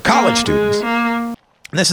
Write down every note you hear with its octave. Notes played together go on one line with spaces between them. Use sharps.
A#3
G#3
A#3